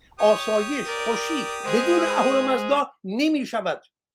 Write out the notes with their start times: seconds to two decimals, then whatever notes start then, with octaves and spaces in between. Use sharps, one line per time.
0.19 G4 C#5 D#6
0.85 A#4 D5
1.64 G#3 G#4 C5